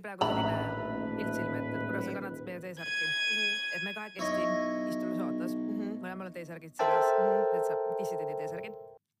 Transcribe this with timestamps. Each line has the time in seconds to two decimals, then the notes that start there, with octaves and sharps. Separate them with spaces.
0.21 D#1 A1 D4 B4 E5 A#5 B5
2.81 G#6 D#7
4.19 B1 E4 C#5 D#5
6.79 A4 A#4 C5 E5 G5 A5